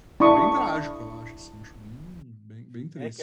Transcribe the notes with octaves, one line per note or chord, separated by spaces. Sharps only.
D4 E4 B5 C#6 D#6